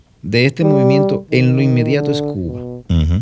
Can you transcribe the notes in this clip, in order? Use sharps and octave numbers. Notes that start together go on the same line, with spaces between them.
G3
D#3
D3
B2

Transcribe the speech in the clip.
de este movimiento en lo inmediato es Cuba.